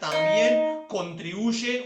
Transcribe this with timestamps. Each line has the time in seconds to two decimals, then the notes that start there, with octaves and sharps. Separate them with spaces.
0.12 D#4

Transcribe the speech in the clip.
también contribuye